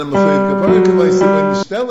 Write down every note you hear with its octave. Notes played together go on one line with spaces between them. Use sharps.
G3
F#3
G3